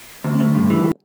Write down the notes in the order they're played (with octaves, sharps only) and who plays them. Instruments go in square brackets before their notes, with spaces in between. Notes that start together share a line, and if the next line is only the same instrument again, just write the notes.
[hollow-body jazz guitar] D2 [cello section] A3
[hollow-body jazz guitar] D2
G2
E3